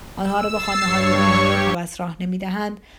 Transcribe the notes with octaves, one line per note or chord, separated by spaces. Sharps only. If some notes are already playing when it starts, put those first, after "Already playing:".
E6
E6 A6 C7
G2 C#5 C#6
G4